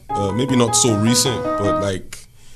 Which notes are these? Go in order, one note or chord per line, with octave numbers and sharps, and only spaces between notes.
C#3 G#4 G#5
B4 B5
D#2 B4 B5
G#4 G#5
D#3 D#4 D#5
B3 B4
D#2 B3 B4
D#4 D#5
D#3 D#4 D#5